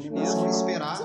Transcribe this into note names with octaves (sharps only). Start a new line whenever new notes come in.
F#3 A3 C#4